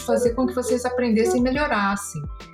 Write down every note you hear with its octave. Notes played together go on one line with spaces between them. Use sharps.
C#5
B4
F#4
A4
B4
A4
F#4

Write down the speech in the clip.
fazer com que vocês aprendessem e melhorassem.